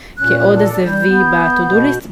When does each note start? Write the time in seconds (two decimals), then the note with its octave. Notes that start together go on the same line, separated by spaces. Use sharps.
0.18 A#2 C#4 F#6
0.54 D4 A4
0.84 G3 G6
1.05 B3
1.69 B2